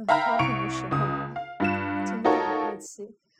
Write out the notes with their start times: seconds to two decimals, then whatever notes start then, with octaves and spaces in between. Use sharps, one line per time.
0.09 E5 F5 G5 A#5 B5 F6
0.39 C2 C#6 C#7 D7 F7
0.91 C#2 D#6
1.36 F5
1.60 G2 F4 E7
2.24 D#4 F4 F#4 A4 A#4 C#5